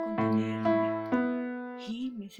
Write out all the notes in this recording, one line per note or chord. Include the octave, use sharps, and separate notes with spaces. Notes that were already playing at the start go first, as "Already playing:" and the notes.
Already playing: E4
A2
E4
B3